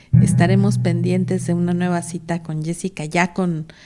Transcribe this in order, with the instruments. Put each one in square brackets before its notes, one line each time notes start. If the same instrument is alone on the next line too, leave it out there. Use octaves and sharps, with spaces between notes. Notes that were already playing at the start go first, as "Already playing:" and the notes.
[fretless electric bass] B2 E3 F#3 G3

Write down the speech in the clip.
estaremos pendientes de una nueva cita con Jessica, ya con,